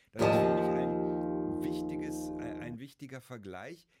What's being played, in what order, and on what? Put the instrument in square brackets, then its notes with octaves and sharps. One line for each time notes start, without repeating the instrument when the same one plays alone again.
[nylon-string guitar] D#2 F3 G4 D5 D#5 A5